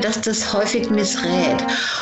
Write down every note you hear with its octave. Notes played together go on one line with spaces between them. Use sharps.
A3 B3
B3 C#4
A#3 C4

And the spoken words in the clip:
dass das häufig missrät.